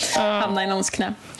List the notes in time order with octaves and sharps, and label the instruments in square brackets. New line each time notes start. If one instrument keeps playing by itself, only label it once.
[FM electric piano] D#5 G5 A#5